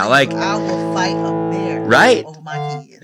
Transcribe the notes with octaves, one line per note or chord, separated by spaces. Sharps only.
A2 E3
D3 F5